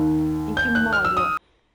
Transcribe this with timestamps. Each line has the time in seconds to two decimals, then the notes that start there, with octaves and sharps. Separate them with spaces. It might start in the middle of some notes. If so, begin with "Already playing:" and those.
Already playing: D#2 D#3
0.57 G6
0.75 F#6
0.93 F6
1.05 E6
1.17 D#6